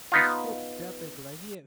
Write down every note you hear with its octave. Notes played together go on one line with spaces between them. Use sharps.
B3 D#4 F4